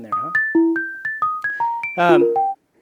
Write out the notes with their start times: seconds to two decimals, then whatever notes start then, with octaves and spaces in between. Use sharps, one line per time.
0.12 D#6
0.35 A6
0.55 E4
0.76 G6
1.05 A6
1.22 D#6
1.44 G#6
1.60 A#5
1.83 D7
2.09 F4
2.21 A#4
2.36 G5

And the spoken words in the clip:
there, huh? Um,